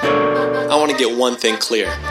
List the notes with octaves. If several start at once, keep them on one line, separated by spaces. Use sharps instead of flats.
B2 D4 A4 A#4 C#5 D5